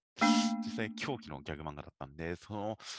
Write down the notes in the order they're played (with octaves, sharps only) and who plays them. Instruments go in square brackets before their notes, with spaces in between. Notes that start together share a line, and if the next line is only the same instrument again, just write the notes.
[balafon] A3 A#3 D4